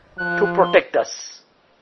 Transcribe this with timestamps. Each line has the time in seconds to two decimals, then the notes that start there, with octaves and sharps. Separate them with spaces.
0.17 F3 F#6
0.62 C6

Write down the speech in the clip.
to protect us.